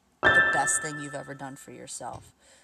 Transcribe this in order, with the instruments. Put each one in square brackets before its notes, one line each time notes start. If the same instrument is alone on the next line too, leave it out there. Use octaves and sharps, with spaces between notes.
[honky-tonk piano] E6 G6 A6